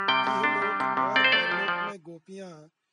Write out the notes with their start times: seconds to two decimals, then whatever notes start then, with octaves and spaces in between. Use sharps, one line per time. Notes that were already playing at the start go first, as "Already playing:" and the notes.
Already playing: G3
0.08 C3 G5
0.27 C3
0.44 D4
0.62 G3
0.80 C3
0.97 C3
1.16 C4 D5
1.24 C5
1.32 A3 D5
1.52 F3
1.68 F3